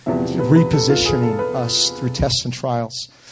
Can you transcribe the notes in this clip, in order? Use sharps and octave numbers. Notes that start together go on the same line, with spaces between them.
E2 C3 F3 B3 E5
B4
B4
A4
F4
G#4
A4
B4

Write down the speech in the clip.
repositioning us through tests and trials.